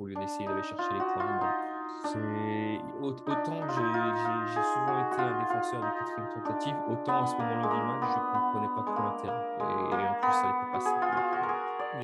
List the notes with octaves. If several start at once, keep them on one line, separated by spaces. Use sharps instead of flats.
D4
D#4
F4
F#4
F4
D#4
D4
D4 D#4
D#4
F4
D#4
F4
F4
G#4
F#4
F#4
F4
F4
D#4
D4
B3
A#3
G#3
A#3
B3
B3
G#3
A#3
A#3
G#3
A#3
B3
F#4
G#4
F4
F4 F#4
F#4
A#4
G#4
D5